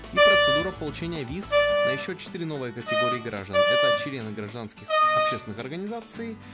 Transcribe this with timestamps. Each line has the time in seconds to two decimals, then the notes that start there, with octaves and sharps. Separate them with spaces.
0.17 D5
1.52 D5
2.87 D#5
3.54 D5
4.89 D#5